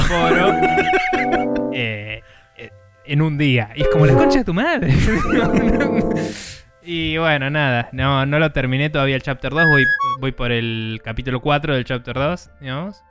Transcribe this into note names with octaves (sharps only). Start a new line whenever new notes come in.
E2 D#3 F#5
C3 B3 D4
G#4 C5
C#4 F#4
G#2 E3 F3 A3 A#3
G#6
C#6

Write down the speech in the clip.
Sapporo. Eh, eh, en un día. Y es como la concha de tu madre. y bueno, nada. No, no lo terminé todavía el chapter 2. Voy, voy por el capítulo 4 del chapter 2, digamos.